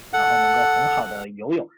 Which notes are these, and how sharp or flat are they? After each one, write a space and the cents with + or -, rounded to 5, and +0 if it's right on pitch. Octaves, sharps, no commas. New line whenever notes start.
A4 +0 F#5 +0